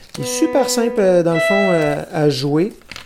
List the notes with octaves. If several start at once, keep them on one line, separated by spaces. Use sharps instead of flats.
B3
E5